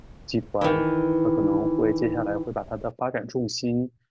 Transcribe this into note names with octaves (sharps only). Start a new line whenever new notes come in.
D#3 E3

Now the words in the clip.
集团，它可能会接下来会把它的发展重心、